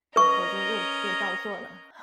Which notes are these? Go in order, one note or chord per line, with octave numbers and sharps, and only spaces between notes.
C#4 A#4 B4 D#5 C#6